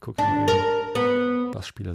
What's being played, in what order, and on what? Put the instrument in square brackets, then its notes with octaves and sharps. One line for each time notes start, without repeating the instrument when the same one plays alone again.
[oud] D4
A#4
B3